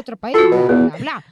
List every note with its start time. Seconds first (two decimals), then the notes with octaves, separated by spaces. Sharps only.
0.34 F4 F#4 A4
0.51 B2
0.69 E2 B3